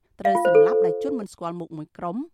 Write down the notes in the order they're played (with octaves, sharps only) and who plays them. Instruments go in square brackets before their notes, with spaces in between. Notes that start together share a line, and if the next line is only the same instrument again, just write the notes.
[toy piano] F5
F4
C5
A4